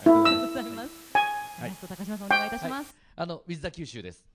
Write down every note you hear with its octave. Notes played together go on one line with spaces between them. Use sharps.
E4
E6
G#5
G5